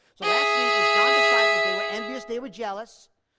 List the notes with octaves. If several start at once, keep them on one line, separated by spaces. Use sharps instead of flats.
G#4 E5